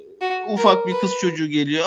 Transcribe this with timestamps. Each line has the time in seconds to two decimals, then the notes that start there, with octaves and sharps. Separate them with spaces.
0.21 F#4
0.57 A#4
0.92 B4